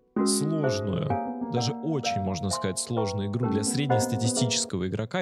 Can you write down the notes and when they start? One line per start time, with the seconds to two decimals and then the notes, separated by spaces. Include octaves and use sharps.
0.16 G#3 C#4 F#4 A#4
0.63 D#4 G#4 C5 E5
1.10 A#3 G4 A#4 C#5 F5 G#5
1.25 B3
1.41 A#3
1.56 A#3 A#4 D5 F#5
2.03 A#4 D5 F5
2.50 C5 E5 G#5 C6
2.97 B4 E5 G5 A#5 C#6
3.43 A3 C#4 E4 G4 A#4
3.67 B3
3.89 A#3 G4 C5 D#5 F#5 B5
4.01 B3
4.14 A#3
4.24 B3
4.36 A#3 G#4 B4 E5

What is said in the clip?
сложную, даже очень, можно сказать, сложную игру для среднестатистического игрока.